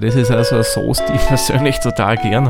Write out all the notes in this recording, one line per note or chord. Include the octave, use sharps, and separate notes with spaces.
B4
B4
C#5
C#4 F#4 A4 E5
A5
E5
B3 E4 A4 F#5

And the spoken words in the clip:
das ist also eine Sauce, die ich persönlich total gern